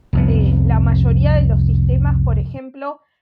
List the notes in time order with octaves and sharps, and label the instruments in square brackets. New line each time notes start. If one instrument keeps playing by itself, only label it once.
[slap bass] C2 F2 B3